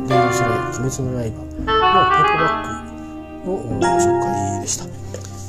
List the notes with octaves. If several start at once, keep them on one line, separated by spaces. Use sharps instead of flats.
F4 F#4 D5 F5
A4
F#4
F#4
G4
G#4
A3
F4 F5 G#5 A#5